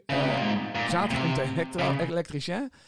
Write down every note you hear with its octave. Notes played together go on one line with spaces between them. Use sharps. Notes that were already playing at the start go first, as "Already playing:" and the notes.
C#3
C3
A#2
G#2
A#2
C3
C#3